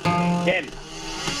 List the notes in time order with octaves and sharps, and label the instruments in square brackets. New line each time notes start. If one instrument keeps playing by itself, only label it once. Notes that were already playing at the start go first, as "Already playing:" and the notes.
[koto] F3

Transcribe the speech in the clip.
Bien.